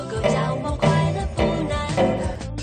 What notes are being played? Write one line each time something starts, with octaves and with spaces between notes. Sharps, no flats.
D#2 D#3 G3
D#2 D#3 G3
D#2 D#3 G3
C2 C3 F#3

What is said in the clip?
狗叫我快乐不难，